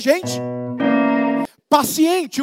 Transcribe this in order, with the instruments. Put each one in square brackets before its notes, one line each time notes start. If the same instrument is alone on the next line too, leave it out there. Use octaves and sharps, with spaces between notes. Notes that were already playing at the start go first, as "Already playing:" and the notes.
[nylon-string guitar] B2
[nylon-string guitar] E3 [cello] A#3 [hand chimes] C#4 D5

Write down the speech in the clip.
gente? Paciente.